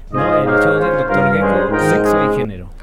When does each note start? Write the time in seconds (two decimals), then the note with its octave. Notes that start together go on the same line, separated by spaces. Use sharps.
0.13 G#2 F4 G#4 C5 D#5
0.45 D#4 G4 C#5 F5
0.76 C#4 F4 C5 F5
1.07 G2 F4 A#4 F5
1.39 G#3 C#4 G#4 C5
1.71 G#2 F4 A#4 D#5 G5
2.03 G#3 C#4 G#4